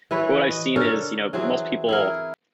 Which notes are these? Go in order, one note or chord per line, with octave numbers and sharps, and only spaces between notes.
E3 E4 B4 C#5
D#5
D3 C#4 A4 A#4
E3 F#3 C4 G#4
E4 G#4 A#4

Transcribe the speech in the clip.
But what I've seen is, you know, most people